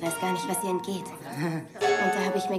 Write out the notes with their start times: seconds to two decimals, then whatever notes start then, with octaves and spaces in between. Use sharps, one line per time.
0.06 A#4
1.81 G#4 A4 C#5 F#5